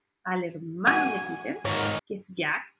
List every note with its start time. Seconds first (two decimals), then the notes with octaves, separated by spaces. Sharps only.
0.87 F#4 G#5
1.65 G#2 D#3 F4 C#5